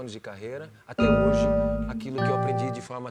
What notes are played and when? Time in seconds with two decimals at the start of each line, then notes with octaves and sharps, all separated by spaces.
0.99 G#1 G3 A3 A#3 D#6 F6
2.18 A#2 F3 G4 D5 G6